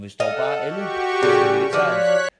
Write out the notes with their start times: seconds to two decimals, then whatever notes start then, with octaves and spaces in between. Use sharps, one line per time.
0.20 A4 D#5 F5 F#5
0.66 F#4 G4 C#6
1.22 A2 C#3 G3
1.73 F3 F#4 C#5 D5 F#6 B6